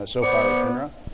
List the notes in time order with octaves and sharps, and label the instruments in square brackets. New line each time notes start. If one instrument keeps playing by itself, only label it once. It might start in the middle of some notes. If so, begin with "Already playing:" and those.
[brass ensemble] B3 [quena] C5 [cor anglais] D5 [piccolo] C#7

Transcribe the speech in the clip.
uh, so far at FINRA.